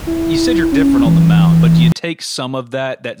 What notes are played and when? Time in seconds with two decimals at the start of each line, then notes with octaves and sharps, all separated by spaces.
0.07 E4
0.72 C#4
1.06 E3